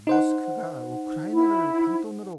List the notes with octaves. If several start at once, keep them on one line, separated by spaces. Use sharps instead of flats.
D#4 C5 F#5
E4